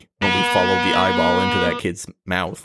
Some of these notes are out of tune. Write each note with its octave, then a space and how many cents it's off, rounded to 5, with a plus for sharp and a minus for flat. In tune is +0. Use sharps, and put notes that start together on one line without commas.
B3 -35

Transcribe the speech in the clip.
when we followed the eyeball into that kid's mouth.